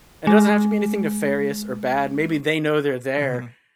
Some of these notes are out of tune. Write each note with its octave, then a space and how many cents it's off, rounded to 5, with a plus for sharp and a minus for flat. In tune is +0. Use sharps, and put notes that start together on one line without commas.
G#3 +15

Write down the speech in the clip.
and It doesn't have to be anything nefarious or bad. Maybe they know they're there, Mhm.